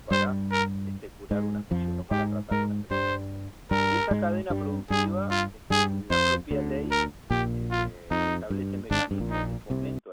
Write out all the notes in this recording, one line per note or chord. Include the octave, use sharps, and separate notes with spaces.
G2 G3 C5
A#4
G#2 G#3
F2 F3
G#2 G#3 G4
G#2 G#3 A#4
G2 G3 C5
G2 G3 A#4
G#2 G#3
G2 G3
G2 G3 G#4
F4
G2 G3 G#4
F2 F3 C5
D2 D3
A#4
A#1 A#2 G4
F4
F2 D#4
G2
G#1 G#2 D4
G2
A#1 A#2
D#4
C2 C3